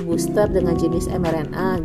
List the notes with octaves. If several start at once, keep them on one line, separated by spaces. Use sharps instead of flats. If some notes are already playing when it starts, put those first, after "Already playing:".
D3 F3 G#3 C4 E4 F4
D3 F#3 B3 D4 F#4
C#3 F#3 A3
A#3 D4